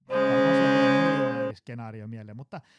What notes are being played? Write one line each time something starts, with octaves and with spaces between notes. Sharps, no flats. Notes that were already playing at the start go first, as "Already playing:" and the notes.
C#3 G#3 C5